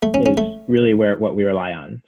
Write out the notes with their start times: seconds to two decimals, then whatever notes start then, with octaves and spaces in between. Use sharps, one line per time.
0.03 A3
0.14 C#4
0.26 C#4
0.37 A3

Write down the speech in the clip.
is really where what we rely on.